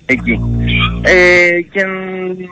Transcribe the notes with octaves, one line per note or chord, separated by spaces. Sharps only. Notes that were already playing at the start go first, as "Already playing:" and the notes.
A#1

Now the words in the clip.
Εκεί. Ε, και μ,